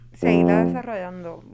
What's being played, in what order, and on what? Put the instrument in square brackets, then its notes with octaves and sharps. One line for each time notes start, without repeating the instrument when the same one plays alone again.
[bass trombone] F2